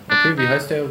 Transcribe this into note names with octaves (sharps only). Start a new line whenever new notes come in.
D4
D#4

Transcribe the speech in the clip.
Okay, wie heißt der?